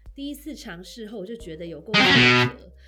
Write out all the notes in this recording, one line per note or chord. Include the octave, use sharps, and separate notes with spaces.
G#3
C4
F#3
C#4
B2